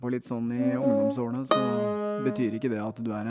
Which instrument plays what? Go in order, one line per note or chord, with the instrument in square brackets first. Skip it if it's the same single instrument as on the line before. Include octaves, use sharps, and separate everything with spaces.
[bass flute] C4 [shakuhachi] D5
[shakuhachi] C#4 [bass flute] C#5
[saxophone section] G#3 [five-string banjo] D#5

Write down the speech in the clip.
på litt sånn i ungdomsårene, så betyr ikke det at du er